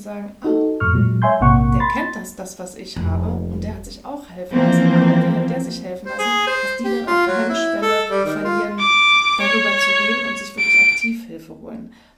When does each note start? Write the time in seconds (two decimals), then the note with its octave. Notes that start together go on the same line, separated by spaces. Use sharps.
0.44 D#4 F#4 A4
0.80 F2 A2 C#6 F6
0.94 A#2 F#3 G#3
1.22 C#5 E5 G#5 C6 G6
1.40 A#1 G#2 C3 A#3 F#5 C#6
1.80 B5 C6 A6
2.96 F1
4.52 E3 F3 A#3 C4
6.05 C5
6.19 G#4
6.47 C5
6.85 G4
7.07 F4
7.27 F#3
7.49 E4
7.82 A4
8.10 G3
8.25 D#3
8.45 F4
8.79 D6
9.41 C#5
10.59 D7